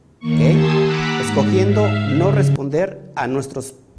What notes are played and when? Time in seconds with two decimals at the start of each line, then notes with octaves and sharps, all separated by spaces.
0.19 D#3 A#3 C#6
0.49 G4 G#5 A5 C6 D#6 E6
0.82 F#5 A#5 B5 D6 E6 F#6
1.23 G#2
1.65 E5 F5
2.03 C#3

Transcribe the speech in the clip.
¿Ok? Escogiendo no responder a nuestros